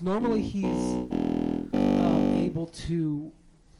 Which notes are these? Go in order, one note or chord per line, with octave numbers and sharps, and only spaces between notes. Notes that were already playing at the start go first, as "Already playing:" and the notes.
A1
B1
E1
G1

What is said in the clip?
Normally, he's um, able to